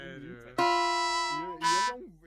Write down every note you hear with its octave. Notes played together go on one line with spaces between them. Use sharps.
F4 E5 B5
A3 B5